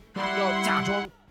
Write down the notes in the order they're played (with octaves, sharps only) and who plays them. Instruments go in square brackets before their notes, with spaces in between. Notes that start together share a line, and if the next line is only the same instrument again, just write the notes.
[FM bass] G3 [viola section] E4 C6 [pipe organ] F#5